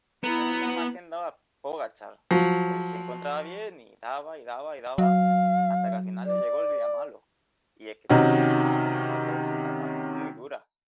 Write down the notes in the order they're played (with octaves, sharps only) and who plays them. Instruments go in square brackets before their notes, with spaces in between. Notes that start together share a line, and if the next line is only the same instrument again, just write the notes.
[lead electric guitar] B3 [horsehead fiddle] E4 A#5
[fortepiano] F3 F#3
[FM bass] F#3 [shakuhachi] F5
[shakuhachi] D5
[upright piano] C3 D#3 C#4 D#4 F#4